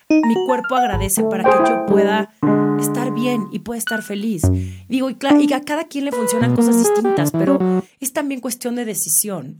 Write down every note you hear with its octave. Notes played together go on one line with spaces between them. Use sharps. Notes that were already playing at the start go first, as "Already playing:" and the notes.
D#4
A#5
F#4
A5
F6
F#5
G#1
A3
G#4 C5 G5
E4 G5
G3 G#3
D3 G#3
F#6
F#2
D4
B4
B2
A#3
G#4
G4
D3
E3
C#4
F#3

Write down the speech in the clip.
mi cuerpo agradece para que yo pueda estar bien y pueda estar feliz. Digo, y, y, a cada quien le funcionan cosas distintas, pero es también cuestión de decisión.